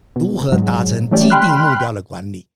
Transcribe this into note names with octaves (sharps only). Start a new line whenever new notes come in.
B2
G#2 F#3 G#3
E3 F#3 A3 C#4 G4 D5
G5 B5 C6 F6 F#6